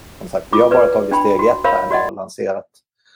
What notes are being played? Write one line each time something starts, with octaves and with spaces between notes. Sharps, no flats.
F4 D6
B4 D5
D4 G5 B5
F#4
A#4 C#5 F5 B5
F#4 D5 D#5 F#5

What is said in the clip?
Som sagt, vi har bara tagit steg ett här nu och lanserat